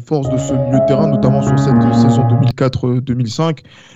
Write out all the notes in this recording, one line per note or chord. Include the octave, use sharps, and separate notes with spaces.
C#3 D#5
C#3 C#5
G#3 E5
G#3
C#3
C#3
A#2
A#2
A#2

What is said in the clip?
force de ce milieu de terrain, notamment sur cette saison 2004-2005,